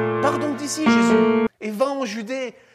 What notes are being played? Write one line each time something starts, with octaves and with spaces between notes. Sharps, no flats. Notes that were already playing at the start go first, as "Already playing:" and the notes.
Already playing: A#2 A3
A#3
A3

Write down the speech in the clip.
Pars donc d'ici, Jésus, et va en Judée,